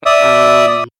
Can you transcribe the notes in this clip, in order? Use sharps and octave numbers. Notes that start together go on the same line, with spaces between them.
D5 E5 D#6